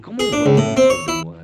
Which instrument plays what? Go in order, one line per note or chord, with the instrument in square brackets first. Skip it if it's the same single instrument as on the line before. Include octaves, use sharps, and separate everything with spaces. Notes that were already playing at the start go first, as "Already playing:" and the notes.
[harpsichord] G#4
D4
C#2
A2
C4
C#5
E4